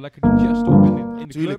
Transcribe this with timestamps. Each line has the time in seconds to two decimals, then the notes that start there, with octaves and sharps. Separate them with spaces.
0.23 G1 A#3
0.67 G2 D3 F3